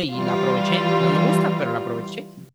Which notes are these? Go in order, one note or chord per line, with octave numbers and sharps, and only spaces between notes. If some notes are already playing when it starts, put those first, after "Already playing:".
E3 G3 F4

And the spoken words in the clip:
Y la aproveché. No me gusta, pero la aproveché.